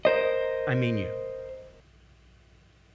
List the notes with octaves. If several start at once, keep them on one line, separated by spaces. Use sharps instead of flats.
A#4 C5 D#5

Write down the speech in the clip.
I mean you.